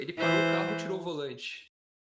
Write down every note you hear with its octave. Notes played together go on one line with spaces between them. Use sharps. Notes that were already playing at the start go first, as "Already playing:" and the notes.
E3 C5